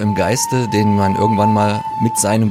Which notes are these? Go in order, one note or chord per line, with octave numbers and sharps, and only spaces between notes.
A5
A#5
A5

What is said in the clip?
im Geiste, den man irgendwann mal mit seinem